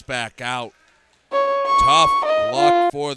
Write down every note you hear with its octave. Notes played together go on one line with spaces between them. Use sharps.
C#5
C#6
D#5
F4